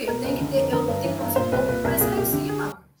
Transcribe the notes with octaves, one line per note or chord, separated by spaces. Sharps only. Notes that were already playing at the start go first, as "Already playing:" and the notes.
B2 A#4
C#2
D3
F2
D3 A#4
G2
E3
G2
A#2 C5
C2 B4
A#2 B4
C2 A#4
A#2 G#4
C2 G4
D3 G4
G#4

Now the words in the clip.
Eu tenho que ter, eu tenho que produzir pouco o preço lá em cima.